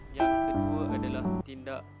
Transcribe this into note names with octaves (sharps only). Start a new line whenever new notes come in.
E4 G5
G2
A3
F#3